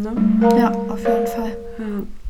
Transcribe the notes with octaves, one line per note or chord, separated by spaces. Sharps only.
G3 A3
A3 A#4 F5 A#5
A#4 C#5 F5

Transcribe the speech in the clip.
Ne? ja, auf jeden Fall. Ja.